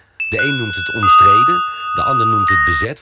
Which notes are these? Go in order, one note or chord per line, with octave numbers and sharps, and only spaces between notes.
E7
F#6
D#6
A#6